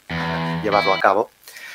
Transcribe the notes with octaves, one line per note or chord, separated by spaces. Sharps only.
E2
E4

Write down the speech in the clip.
a llevarlo a cabo.